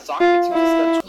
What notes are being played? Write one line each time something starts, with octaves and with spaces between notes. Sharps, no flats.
F4
E4